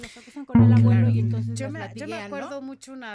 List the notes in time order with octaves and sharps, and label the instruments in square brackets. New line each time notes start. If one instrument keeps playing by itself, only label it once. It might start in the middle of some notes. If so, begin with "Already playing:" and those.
[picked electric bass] A2 A#3